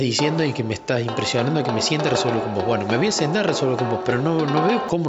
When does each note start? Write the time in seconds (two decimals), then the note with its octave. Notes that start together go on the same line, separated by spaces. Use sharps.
0.19 D4
1.08 C4
1.39 B3
1.65 B3
1.69 A3
1.99 G3
2.07 F#3
2.15 G3
2.29 E3
2.60 F#3
2.89 E3
3.19 F#3
3.49 E3
3.79 F#3
4.09 G3
4.39 B3
4.48 C4
4.57 B3
4.69 C4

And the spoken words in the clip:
diciendo y que me estás impresionando que me sienta resuelvo con vos. Bueno, me voy a sentar resuelvo con vos, pero no, no veo cómo